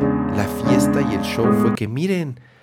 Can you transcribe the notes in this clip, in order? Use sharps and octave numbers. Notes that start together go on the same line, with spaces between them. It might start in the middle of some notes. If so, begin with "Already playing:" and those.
Already playing: E2 C#3 G#3 D4
E2 C#3 G#3 D4
A2 G#3 B3